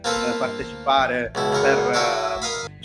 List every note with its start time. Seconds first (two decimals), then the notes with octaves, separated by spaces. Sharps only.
0.04 A#3 C4 F4 A4 B4
1.35 C#2 B2 E4
1.53 C#2 F#2 A#4 C#6
1.94 E4 F#4 A4 B4 C#5 E5
2.42 A#4 D#5 F5 B5